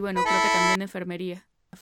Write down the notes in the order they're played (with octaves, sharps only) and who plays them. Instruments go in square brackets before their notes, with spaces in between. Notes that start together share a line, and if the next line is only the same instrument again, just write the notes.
[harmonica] B4
E4 A4